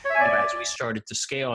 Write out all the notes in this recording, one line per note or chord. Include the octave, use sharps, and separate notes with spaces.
C#5
E5
G#5
D5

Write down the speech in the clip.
you know mm-hmm. as we started to scale.